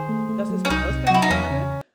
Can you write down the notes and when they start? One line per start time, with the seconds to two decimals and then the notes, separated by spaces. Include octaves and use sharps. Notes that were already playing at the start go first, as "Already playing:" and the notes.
Already playing: D#3 G#4 C5
0.09 A3
0.29 A3
0.50 F#3
0.65 C#4
0.70 C2 D#4
0.90 C3
1.07 F#4
1.10 F#3 E4
1.22 D#4
1.30 E2 C#4
1.51 C#3